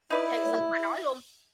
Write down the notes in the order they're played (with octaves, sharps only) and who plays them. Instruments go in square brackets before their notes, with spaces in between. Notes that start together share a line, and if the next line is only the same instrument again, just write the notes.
[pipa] D#4 B4 D5 [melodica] E4